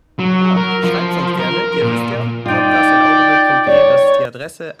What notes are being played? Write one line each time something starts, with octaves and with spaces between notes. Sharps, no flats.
F#3
A#4
F3
A#4
A#2
D#4 F4 D5 G5
C#5 D5